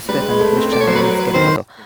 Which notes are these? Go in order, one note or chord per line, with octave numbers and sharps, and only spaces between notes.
G3 B4
G#3
G#3
A3
C4
A3 D5
C#5
F#3 C5
B4
A#4
B4
D#3 C5